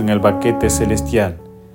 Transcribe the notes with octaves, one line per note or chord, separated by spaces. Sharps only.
C#4
D2